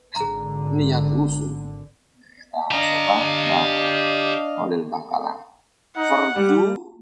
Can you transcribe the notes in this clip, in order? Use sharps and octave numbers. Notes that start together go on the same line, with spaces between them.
G#1 D3 G#4 A#5
D4 G4 D#5 F5 A#5
D#4 F#5
G3 G4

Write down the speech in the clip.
niat rusun. Kata siapa? Mbah Holil Bangkalan. Fardu